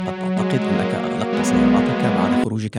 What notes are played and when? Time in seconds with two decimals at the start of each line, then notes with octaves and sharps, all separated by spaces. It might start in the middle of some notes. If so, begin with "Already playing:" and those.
Already playing: F#3
0.36 G#3
0.49 F#3
0.61 G#3
0.72 F#3 A#3
0.84 F#3 A#3
1.33 G#3 B3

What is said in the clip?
قد تعتقد أنك أغلقت سيارتك بعد خروجك